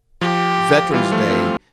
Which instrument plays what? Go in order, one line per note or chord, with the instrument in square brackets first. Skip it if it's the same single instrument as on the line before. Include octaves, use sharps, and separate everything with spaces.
[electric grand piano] F3 [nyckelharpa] G4
[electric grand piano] E3 G3 [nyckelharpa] F4
[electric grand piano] F3 A3
A3 C4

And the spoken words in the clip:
Veterans Day